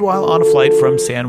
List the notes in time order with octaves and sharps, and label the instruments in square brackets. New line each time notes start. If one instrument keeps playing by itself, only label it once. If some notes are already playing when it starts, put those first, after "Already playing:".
[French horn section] D3 F4 F#4 A4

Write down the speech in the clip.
while on a flight from San